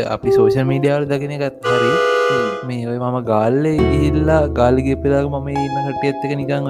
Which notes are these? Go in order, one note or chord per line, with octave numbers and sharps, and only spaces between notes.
G4
F4
F4 G4 G#4 B4
D#2 B2 A3 E4 F#4
G#5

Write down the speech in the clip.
අපි සෝෂල් මීඩියාවල දකින එකත් හරි. මේ ඔය මම ගාල්ලේ ගිහිල්ලා ගාලිගේ පෙලාග මම ඉන්න කට එත්තක නිකං